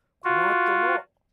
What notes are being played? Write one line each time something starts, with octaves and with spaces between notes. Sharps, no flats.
F4 F#4